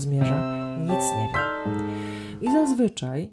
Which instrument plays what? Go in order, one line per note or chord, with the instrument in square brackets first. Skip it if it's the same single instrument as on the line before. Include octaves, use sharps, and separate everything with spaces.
[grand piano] C3 [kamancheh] C5 E6
[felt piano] C4 G4 C#5 [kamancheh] A5
[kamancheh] D#4 A4 [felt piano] D5 C6 E6 [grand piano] F6 G6 B6
[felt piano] G#2
[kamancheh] A3 F4 [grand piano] A5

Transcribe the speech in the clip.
zmierza, nic nie wiem. I zazwyczaj,